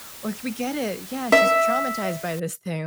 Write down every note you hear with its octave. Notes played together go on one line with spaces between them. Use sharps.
E5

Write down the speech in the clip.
like we get it. Yeah, she's traumatized by this thing.